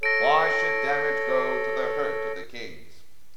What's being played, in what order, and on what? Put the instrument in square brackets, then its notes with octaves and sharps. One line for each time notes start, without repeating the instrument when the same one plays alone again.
[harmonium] A4 C#5 [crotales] A#6 D7